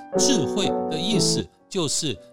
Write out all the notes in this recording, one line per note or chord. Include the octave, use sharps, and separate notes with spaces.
F#3 B3 F#4 A4 C#5
F#3 B3 F#4 A4 C#5
E3 A3 E4